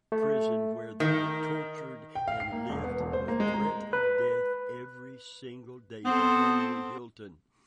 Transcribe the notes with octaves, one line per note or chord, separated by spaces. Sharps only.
A3
D#3
G5
F5
C7
A#3
E1
B3
E1
C5
A#3
G#3
A#5
B4
B3 C4 A4